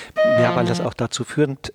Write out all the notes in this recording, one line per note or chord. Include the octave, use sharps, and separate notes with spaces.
D#5
F3
F3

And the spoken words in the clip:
Ja, weil das auch dazu führen,